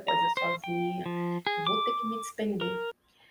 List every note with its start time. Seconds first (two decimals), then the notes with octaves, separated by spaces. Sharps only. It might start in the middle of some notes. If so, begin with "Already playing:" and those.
0.08 A#5
0.37 C5
0.64 G5
1.06 F3
1.47 G#4
1.67 D6
2.61 A#4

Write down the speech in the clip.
coisa sozinha, vou ter que me despender.